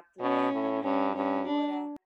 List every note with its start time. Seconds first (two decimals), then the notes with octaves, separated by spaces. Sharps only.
0.20 B2 C#4
0.52 A2
0.83 G2 C#4
1.15 G2 C#4
1.47 D4